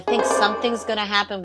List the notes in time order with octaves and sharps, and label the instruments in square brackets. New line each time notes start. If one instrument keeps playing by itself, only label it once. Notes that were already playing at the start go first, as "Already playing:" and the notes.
[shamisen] G#4
C5
D5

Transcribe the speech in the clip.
think something's going to happen